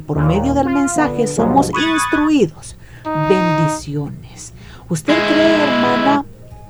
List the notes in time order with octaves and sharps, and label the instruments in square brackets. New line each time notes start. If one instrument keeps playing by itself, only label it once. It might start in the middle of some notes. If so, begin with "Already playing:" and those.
[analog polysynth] D#2 A#2
F4
D3 B3
D2 G2 B2 F3 F#3 G#3
B5 C#6 D#6 F#6 G#6 A6
[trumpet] D#4
[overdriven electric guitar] G#3 E4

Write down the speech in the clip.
por medio del mensaje somos instruidos. Bendiciones. ¿Usted cree, hermana,